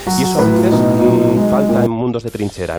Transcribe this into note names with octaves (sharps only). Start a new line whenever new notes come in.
F#3 F#4
F#4
A2 B4
F4
B2 D#4
F#3
G#3
A#2